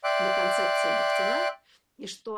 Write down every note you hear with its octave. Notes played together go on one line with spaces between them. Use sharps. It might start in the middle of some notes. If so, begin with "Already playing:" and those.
D5 E5 G5 C6 D6 F#6